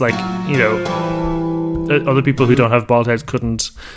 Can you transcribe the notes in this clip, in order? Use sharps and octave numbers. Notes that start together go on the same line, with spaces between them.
F#3 F4 F#4
F3
E3 G3 A4
C#3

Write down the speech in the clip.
Like, you know, other people who don't have bald heads couldn't,